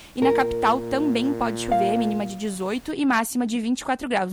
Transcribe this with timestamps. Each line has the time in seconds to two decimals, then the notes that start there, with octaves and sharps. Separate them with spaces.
0.22 A#2 A#4
1.71 F5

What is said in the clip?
E na capital também pode chover, mínima de 18 e máxima de 24 graus.